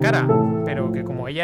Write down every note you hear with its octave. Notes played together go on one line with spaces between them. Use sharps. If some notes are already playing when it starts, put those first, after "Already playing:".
Already playing: C3 D#3
A2 E3 A4
A2 F3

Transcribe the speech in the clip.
cara, pero que como ella